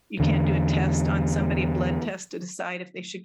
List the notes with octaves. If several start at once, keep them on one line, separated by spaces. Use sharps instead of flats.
E2 D3